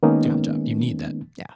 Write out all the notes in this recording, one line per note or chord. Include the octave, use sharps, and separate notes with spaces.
D#3 G#3 A#3 B3 C#4 D#4